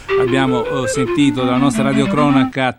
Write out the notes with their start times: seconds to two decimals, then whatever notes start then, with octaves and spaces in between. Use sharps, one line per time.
0.09 G4
0.28 F4
0.45 A4
0.64 B4
0.82 C5
0.94 A4
1.06 F4
1.19 D4
1.37 C4
1.55 B3
1.73 A3
1.91 A3
2.04 G3
2.16 B3
2.29 C4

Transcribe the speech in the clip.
abbiamo eh, sentito dalla nostra radiocronaca